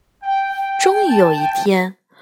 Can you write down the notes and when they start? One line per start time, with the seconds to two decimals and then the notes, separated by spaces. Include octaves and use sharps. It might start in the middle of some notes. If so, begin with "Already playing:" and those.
0.23 G5
0.50 G5
0.79 G5
1.07 A5
1.34 G5